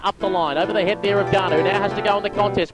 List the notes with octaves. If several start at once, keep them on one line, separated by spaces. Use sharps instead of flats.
A2 E3 B3
A2 F3 B3 D4
B2 A3 C4 G4
F4
D5
B4
C3 G3 B3 D4 A4
G4
F4
G4
D3 A3 C4
B2 G3 C4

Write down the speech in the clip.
up the line. Over the head there of Garner, who now has to go in the contest.